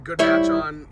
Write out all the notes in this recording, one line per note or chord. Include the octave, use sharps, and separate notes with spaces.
G3 E4 C#5